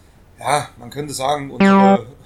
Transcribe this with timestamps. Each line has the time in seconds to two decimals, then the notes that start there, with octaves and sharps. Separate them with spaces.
1.60 G3